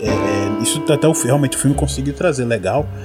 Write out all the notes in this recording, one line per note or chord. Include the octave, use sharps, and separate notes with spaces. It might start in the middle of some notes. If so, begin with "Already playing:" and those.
C4 D4 E4 G4 A4